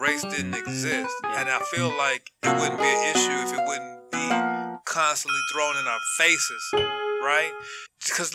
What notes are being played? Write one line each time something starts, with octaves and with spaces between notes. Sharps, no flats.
D4
G3
F#2
F#4
C3
C4
B4
G#4
G4
D5
B2
B4
A2 C3 F3 A#3 F#4
G#3 G#4 A#4
F#3 B3 F#4
F5
E3 B3
F3 A#3 F#5
E6 F6 D#7
G#4 F#7